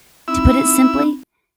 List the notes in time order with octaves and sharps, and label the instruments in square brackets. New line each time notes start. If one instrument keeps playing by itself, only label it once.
[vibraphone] C4 D#4 B5 [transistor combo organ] E4 E6